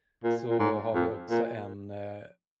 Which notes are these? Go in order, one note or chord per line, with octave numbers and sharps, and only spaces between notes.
A#2
A#2
G#2
F2
A#2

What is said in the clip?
så har vi också en eh,